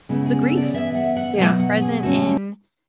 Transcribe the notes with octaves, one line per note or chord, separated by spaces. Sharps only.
C#3 G#3 B3 E4
G#4
A4
D5
E3 B3 E5
F#5
F#5
B2 F#3 B3 F#5
F#5
G#4
D3 A3 C#4 F#4